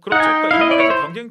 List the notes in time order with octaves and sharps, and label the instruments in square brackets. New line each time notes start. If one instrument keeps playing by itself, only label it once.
[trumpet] D#4 [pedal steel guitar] F#5
[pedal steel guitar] G#5
G5
[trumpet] E4 [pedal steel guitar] F5
[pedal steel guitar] D#5
D5
C#5
C5